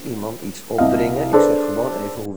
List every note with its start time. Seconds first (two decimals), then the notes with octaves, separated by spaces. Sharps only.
0.78 C2 C3 D#5 F5
1.33 D4 G#4 A4 B4 C5 D5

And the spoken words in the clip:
iemand iets opdringen. Ik zeg gewoon even hoe